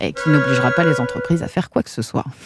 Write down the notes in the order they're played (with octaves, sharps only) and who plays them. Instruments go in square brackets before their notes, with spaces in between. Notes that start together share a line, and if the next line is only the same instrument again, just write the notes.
[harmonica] C#4 F6 [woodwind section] B4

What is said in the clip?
et qui n'obligera pas les entreprises à faire quoi que ce soit.